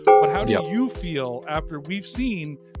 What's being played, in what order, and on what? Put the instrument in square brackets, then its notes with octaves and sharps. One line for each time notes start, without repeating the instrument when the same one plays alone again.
[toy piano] G#4 B4 C5 G5 D6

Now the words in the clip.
But how do yep. you feel after we've seen?